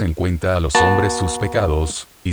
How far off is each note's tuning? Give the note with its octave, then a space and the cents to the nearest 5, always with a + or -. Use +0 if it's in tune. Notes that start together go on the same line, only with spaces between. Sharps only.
A#3 +45 F#4 +0 A5 +0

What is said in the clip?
en cuenta a los hombres sus pecados, y